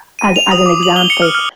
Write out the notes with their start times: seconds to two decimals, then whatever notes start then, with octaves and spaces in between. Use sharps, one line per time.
0.19 D#7
0.36 F7
0.51 D#6
0.66 D6
0.83 F#7
0.96 G7
1.10 C#7
1.22 F6
1.35 F6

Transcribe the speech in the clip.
as, as an example,